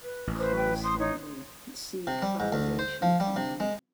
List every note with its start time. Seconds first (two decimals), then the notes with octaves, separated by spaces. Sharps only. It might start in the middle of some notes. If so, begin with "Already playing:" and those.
0.03 B4
0.27 A1
0.39 B4 C5
0.56 G5
0.84 C6 D#6
0.99 D#4 C#5
2.07 C3
2.22 G3
2.40 G#2
2.52 D2
2.79 C5
3.02 F3
3.20 G3
3.36 C3
3.60 G#3